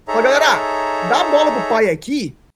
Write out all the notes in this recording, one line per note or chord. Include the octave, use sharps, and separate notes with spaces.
D#4 G#4 A4 C#5 E5 A#5